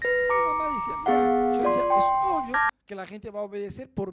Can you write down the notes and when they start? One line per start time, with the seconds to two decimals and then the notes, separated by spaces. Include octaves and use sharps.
0.02 B4 A#6
0.30 A#5 D6 C#7
1.06 B3 G#4 F5 F#5
1.63 F4 D5 C6
1.90 G5 C6
2.54 A5 D6 F6 G6 G#6 A#6